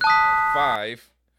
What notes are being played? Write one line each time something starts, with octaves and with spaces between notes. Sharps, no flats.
A5 D#6 F#6 B6